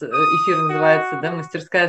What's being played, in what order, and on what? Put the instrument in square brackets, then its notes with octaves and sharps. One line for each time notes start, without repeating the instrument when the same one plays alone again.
[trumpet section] D#6
F#4
F#4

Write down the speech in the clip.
э, эфир называется, да, «Мастерская